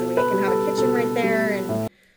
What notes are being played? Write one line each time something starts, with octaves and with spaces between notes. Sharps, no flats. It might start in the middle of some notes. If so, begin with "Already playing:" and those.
Already playing: B2 A4
B4
G3
A4
B2 A4
G3
A2